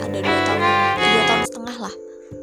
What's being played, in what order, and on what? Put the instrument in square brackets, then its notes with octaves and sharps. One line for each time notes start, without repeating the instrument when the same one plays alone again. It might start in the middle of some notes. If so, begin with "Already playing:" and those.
Already playing: [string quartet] G2 D3
E4 F#4
F4 G4
F2 C#3 E3 F#4 G#4